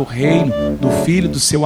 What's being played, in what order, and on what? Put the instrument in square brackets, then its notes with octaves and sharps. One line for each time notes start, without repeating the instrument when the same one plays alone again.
[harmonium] C#3 F#3 A3 D4
D2 D5
C#3 F#3 A3 D4
D2